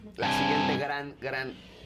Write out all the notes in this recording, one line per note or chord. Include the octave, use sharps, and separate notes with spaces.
G2 C3 G#5 A5